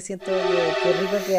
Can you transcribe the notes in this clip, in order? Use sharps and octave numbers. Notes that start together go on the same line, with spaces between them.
F#4 G4 D#5 E5 A5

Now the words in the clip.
siento que, que rico que